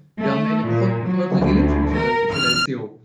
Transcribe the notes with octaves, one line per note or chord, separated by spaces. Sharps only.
A3
A#2
F#3
D2
A#4
F6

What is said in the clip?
גם uh, לקוחות, זאת אומרת, רגילים שלי של, של ה-SEO.